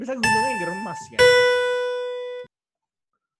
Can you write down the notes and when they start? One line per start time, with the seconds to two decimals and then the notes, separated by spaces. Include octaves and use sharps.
0.24 A5
1.19 B4